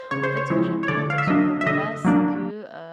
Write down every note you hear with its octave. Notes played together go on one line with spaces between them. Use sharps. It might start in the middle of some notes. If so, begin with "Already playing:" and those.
Already playing: C5
C#3 C#5
C5
C#5
F3 G#3 C4 E4
C#5
D3 D5
F5
E5
F#3 A#3 D4 D#5
E5
D3 D#5
F#3 A#3 D4